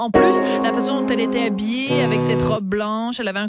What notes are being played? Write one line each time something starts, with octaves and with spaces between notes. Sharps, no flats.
G#3 C4 F#4 A#4 C#5
B2 D#3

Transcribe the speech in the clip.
En plus, la façon dont elle était habillée avec cette robe blanche, elle avait un